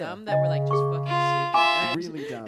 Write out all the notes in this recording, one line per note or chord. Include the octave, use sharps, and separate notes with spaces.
C#3 D4 D#5
G#4 C#6
F4
F4 E5 G#5 C6 D6